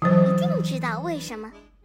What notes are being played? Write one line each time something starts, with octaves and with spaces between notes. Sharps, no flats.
E3 F#3 C5